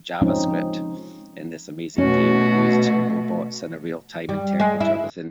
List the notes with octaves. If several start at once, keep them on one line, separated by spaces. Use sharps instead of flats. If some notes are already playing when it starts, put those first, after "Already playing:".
F3 G#3 C4 C#4 D#4
B2 A3 C#4 F#4
G3
G#3
E4